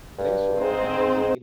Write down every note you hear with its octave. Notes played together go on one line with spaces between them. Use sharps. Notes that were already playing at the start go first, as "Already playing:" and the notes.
G2
G#2 C4 D#4 G#4 C5